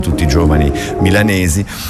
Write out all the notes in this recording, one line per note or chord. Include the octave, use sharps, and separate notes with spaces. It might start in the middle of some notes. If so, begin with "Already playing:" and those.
Already playing: F#3
D2 D#4
F4
D3 D#4
F#4
G#2 F4
G#2
F#4
D#3 G#4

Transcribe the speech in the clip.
tutti i giovani milanesi,